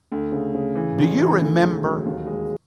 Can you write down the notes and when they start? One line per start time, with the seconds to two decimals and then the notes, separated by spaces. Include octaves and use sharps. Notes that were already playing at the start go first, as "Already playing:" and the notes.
0.12 D2
0.32 C#3
0.55 C#3
0.75 E3
0.98 A1
1.19 E3
1.41 D2
1.63 E1
1.84 F#3
2.06 D#2
2.27 G#3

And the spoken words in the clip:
Do you remember